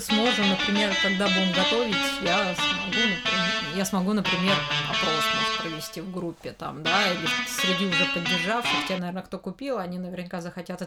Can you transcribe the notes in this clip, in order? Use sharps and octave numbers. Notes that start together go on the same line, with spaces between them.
C#4
B3
C#4
D4
D4
E4
E4
C#4
D4
C#4
D4
D4
B3
A3
F#3
D3
D3
A3
B3
A3
B3
C#4
C#4
B3
C#3
D3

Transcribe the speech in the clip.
сможем, например, когда будем готовить, я смогу, например, я смогу, например, опрос, может, провести в группе там, да, или среди уже поддержавших, те, наверное, кто купил, они наверняка захотят и